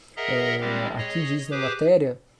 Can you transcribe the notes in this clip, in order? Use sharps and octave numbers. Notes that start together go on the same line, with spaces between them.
G#4 A#4 D#5 E5 F#5 A#5
G3 G#3 C4 G4
G#4 C#5 D#5
G4 G#4 B4 C5 D6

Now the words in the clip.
É, aqui diz na matéria